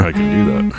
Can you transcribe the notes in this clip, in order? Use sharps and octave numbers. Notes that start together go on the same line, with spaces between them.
G#3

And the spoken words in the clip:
I can do that.